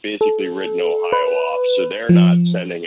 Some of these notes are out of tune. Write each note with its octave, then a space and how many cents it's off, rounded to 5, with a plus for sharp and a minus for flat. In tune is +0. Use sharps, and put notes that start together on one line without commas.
A4 -25
B4 +15
F3 -5